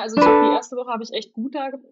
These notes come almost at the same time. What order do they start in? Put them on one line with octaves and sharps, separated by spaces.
D4 B4 A4